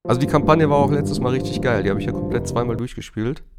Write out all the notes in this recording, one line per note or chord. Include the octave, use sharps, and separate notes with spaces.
F3
G2
G2
G#1
G2
G#1
G2
F3
G2
G#1
G2
F3
F1
F1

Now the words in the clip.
Also die Kampagne war auch letztes Mal richtig geil. Die habe ich ja komplett zweimal durchgespielt.